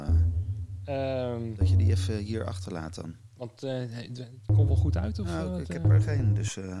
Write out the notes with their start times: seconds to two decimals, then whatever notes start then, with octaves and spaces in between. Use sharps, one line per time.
0.09 E2
0.26 F#2
0.43 G#2
0.59 F#2
1.61 F#2
2.63 G#2
2.80 E2
2.97 G#2
3.14 A#2
4.15 B2
4.32 G#2
4.49 G#2
4.67 E2
5.68 F#2
5.85 G#2
6.19 G#2